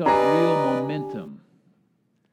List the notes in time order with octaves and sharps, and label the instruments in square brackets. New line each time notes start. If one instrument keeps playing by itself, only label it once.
[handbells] D4 G4 G#5 [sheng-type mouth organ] B4 D5 D#5 [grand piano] A#5